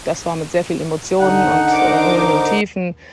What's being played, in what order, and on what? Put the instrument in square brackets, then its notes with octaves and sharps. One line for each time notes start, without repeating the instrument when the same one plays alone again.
[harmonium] D3 D#4 [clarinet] F#5
[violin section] A#4 C5 D6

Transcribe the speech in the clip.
das war mit sehr viel Emotionen und äh, Höhen und Tiefen.